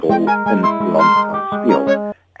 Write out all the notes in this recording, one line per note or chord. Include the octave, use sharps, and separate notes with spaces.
G#3 G5
A#4 G#5
G#3 G#5
E4 C6
G#3
A#4 C6
G#3
G4
G#3
C#4 A#5
G#3 C#5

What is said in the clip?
rol in 'n land kan speel?